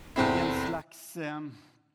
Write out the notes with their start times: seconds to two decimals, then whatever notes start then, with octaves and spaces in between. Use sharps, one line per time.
0.16 F1 E2 C4 E4